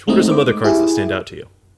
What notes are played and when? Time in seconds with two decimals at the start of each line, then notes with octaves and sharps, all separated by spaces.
0.07 G#3 A3 C4 D#4 D#5
0.30 C5 D6
0.64 E4 G4 G#4